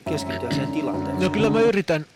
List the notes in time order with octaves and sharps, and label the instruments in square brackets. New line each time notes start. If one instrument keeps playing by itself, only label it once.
[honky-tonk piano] F#2 E5
D3
F#2
D3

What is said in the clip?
keskittyä sen tilanteeseen. No kyllä mä yritän,